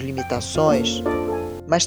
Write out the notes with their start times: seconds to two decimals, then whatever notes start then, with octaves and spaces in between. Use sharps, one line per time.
0.18 G5
0.66 A#3 C#4 D4 A4 C#5
1.06 D4 F4 A4 D5 D#5
1.28 A4 G#5